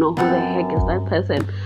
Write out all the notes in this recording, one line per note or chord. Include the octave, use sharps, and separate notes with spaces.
F#2 B3 C4 A4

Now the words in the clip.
know who the heck is that person,